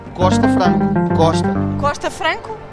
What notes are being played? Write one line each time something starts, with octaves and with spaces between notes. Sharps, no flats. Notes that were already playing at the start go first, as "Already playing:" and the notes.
G1 G2
A#3
C4
G#1 G#2 G3
G3
F3
G2 F3
G1
D#3
F3
G3
G1 G2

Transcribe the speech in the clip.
Costa Franco. Costa. Costa Franco?